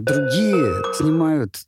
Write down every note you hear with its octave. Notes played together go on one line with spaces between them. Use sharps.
C5
A#4
D6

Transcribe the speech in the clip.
другие снимают,